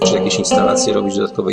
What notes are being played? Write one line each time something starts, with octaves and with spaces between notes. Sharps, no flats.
F#2
C4